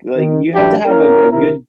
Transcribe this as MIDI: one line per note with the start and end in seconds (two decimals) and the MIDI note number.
0.17 0.40 51
0.55 0.76 33
0.55 0.76 52
0.55 0.76 54
0.55 0.76 62
0.55 0.76 64
0.55 0.76 67
0.85 1.30 58
0.85 1.30 61
0.85 1.30 64
0.85 1.30 70
1.32 1.52 34
1.32 1.52 48
1.32 1.52 51
1.32 1.52 64
1.32 1.52 70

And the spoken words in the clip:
Like you have to have a, a good